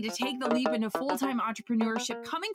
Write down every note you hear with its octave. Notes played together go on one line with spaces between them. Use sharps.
F3
G3
D3
D#3
D#3
E3
F#3
G3
A#3
B3
A#3